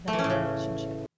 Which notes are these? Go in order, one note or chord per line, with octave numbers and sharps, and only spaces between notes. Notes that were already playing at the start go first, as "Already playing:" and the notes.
A3
E3
C#4
A2
C#3